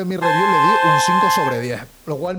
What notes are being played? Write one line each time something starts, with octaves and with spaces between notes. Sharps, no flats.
C5 G#5 A5 C6